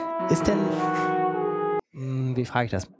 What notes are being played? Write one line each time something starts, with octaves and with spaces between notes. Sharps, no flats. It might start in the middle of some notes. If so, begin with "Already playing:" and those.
Already playing: E4
F#3
E3
D#3
E3
F#4
G#4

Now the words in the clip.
Ist denn wie frage ich das?